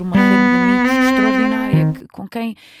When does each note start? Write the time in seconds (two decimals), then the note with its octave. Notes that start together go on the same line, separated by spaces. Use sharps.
0.14 G3 B3
0.85 C4
1.73 D#3